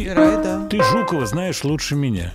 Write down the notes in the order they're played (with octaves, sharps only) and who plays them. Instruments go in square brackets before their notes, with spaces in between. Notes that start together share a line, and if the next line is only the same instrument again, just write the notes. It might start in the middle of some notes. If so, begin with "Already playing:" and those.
[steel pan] D#4
C5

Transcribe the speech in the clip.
Собираю, да. ты Жукова знаешь лучше меня.